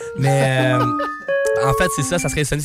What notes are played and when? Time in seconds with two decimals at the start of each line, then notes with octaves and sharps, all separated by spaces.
0.01 A#4
0.27 G5
0.42 E5
0.58 D4
0.73 D#6
0.99 A6
1.28 C#5
1.45 A4
1.63 C#6
1.98 C4
2.19 D7